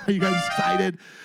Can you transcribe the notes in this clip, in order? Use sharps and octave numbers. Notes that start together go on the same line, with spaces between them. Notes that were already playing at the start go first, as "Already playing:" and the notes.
D5 F5
D#5 G5